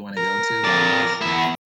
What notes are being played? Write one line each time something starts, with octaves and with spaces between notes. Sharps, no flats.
A#4
F2 D5
E2 E4